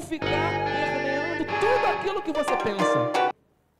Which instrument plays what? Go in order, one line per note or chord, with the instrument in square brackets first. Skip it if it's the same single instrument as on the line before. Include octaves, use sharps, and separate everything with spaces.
[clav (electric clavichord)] G1 F#5 [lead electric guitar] D#4 [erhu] G#5
[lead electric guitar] D4
[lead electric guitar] F#3 D4 [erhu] G#4
[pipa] D5
F#3 F4 G4
G3
D#3 F4 G4 D5
C#3 F#4 G4 B4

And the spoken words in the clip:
ficar permeando tudo aquilo que você pensa.